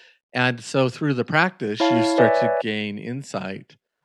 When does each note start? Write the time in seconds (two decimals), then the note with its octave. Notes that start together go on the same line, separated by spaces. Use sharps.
1.80 E4 C#5 F5 A5
2.18 B4 C#5 D5 E5 G#5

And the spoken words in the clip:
And so through the practice, you start to gain insight